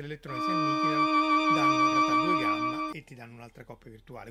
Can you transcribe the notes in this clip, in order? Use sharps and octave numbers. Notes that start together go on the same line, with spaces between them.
D#4 D6